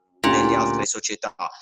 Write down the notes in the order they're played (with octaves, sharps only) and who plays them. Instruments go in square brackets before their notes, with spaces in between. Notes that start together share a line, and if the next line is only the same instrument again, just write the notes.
[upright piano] D2 D3 A3 C#4 G4 [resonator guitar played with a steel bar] A#2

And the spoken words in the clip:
delle altre società.